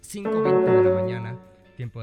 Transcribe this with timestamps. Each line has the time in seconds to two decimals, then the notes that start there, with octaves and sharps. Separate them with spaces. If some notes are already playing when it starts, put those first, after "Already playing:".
0.25 A3
0.45 F#3
0.67 F#3